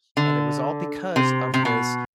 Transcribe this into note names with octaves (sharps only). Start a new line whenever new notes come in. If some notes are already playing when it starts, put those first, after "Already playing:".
D3
C3
C3
B2